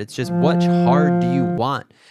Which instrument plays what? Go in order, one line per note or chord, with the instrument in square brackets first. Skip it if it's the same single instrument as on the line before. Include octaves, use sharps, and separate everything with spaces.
[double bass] F3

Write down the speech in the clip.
It's just which hard do you want?